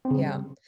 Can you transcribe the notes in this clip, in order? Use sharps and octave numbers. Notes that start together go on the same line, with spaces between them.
C4
C#3
G3